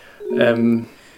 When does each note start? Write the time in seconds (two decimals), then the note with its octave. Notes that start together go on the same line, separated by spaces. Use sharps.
0.20 G#4
0.25 F#4
0.30 A#3